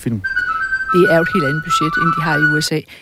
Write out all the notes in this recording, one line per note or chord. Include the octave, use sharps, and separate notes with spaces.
G6
F#6
E6
G6
G6
E6
F#6
F#6
E6
F#6
E6
D6
F#6
D6
E6
D6
G6
F#6
F#6